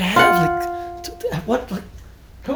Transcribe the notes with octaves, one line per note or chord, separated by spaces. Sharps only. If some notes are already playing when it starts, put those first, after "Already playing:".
F4 F#5